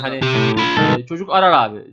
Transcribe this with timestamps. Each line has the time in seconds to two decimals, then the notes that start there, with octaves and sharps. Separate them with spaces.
0.22 G4 E5
0.35 A2
0.57 F4 B5
0.77 C2 G#2 D#3 A4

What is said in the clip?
hani e, çocuk arar abi.